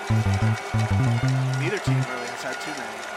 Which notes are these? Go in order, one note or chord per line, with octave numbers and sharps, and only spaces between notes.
A2
G2
A2
A2
G2
C3
A#2
C3
C3